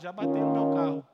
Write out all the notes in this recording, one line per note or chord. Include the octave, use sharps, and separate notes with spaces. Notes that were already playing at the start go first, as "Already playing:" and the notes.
D#3 C#4 D#4 F4